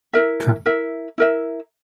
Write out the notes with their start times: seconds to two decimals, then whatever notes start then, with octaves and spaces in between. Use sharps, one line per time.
0.13 E4 A#4 E5
0.66 E4 A#4 E5
1.18 E4 A#4 E5